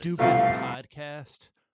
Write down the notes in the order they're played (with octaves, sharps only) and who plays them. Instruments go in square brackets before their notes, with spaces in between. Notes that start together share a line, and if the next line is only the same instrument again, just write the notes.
[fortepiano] C2 C3 F3 A3 [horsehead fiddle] F5